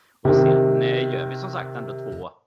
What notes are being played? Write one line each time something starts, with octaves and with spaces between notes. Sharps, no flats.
C3 D#3